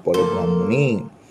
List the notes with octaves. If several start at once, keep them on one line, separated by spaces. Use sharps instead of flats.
C#3 F3 A3 A#3 A4 C6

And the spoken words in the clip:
পরে ব্রহ্মণি।